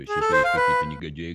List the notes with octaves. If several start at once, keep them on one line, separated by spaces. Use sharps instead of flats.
G#4
A4
C5
F5
B4